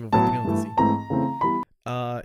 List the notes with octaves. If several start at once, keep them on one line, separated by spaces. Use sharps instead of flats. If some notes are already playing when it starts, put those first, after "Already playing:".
A2 F#3 B3 A5
G2 E3 A3
G#2 E3 A3 C4 A#5
C#3 E3 A3 C4
E3 G3 B3 B5